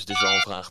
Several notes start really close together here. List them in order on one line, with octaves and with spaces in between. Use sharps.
F#5 D6 F6 F5